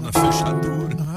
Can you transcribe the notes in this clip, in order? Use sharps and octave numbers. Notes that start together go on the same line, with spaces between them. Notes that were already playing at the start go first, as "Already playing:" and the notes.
F2 D#3 E4 F#4 G#5